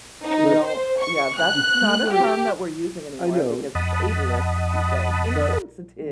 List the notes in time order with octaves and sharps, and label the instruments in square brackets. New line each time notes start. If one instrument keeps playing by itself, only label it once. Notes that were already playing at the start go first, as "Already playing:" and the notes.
[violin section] D#4
C5
C#6
F#6
G4
[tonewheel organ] F2 D#5 F#5 A5 B5 D#6